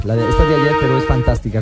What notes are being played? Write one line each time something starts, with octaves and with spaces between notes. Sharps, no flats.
D#4 A#4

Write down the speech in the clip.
la de, esta es de ayer, pero es fantástica.